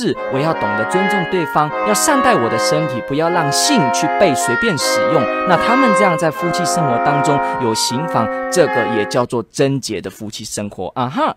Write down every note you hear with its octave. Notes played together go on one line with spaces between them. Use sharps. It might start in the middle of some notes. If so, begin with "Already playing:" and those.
G#3 C#4 F#4 C5
A#4
G#4
A#4
G#3 D#4 F#4 C5
C#5
C5
C4 F4 G#4
A#4
G#4
A#4
C4 D#4 F#4 C5
D#5
C5
G#3 C4 F4 C5
A#4
C4 F#4
G#4